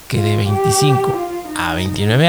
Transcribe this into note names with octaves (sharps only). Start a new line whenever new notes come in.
F4
G4
F4
D#4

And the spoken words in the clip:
que de 25 a 29